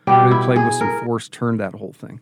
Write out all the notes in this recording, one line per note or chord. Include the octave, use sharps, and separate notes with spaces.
B2 G3 G4
E4
G#4
A#4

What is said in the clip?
really played with some force turned that whole thing.